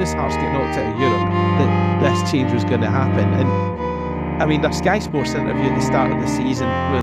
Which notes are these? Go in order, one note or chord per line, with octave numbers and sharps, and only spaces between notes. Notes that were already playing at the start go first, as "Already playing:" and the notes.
Already playing: D#2 D#3
G#4
G4
G2 F3 F4
F4
G#4
F4
G2 F3 D4
D#4
B4
D#2 D3 F3 B4
D2 C3 D#3 D#4
D4
D#4
D4
F2 C3 F3 C4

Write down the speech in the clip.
as Hearts get knocked out of Europe that this change was going to happen." And I mean, the Sky Sports interview at the start of the season where